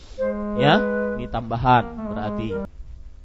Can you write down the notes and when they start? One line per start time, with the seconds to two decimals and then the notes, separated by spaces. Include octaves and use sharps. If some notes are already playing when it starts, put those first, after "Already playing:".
0.18 G#3 C5
0.56 B4
1.72 A#3
1.98 A3
2.06 G#3
2.13 A3
2.23 G#3
2.49 G3 A#4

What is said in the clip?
ya, ini tambahan berarti.